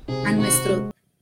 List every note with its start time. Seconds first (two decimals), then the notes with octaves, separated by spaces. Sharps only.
0.08 C3 G#4
0.23 D#3
0.39 C3 F#4
0.53 C3
0.68 G#3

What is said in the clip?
a nuestro